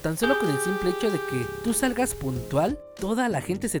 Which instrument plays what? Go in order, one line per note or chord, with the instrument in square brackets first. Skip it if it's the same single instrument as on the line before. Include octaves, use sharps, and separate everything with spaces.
[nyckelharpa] G4 [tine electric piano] G#4 G6